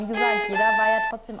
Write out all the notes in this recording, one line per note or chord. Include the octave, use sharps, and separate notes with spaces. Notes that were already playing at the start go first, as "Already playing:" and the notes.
G#4
A5